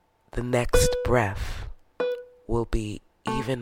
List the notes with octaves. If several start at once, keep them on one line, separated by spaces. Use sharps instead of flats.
B4
B4
A3